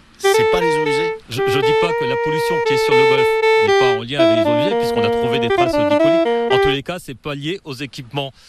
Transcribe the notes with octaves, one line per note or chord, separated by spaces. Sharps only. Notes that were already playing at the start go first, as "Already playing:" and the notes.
G4
A4
A#4
A4
G4
A4
A#4
A4
A4
A4
A4
G4
E4
E4
D4
A#3
A#3
G4
F4
E4
D4
D4
E4
A#3
G4